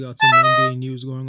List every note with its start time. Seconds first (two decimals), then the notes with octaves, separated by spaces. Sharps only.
0.21 A5
0.32 E5
0.43 D#5